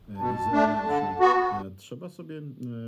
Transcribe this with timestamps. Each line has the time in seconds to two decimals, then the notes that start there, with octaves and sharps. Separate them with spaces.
0.18 B2 A5
0.52 A3 D4
0.87 D3
1.20 B3 F#4